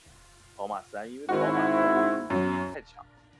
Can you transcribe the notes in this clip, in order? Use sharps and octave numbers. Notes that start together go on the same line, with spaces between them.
G#2 D#3 C4 E4 F#4
F#2 F#3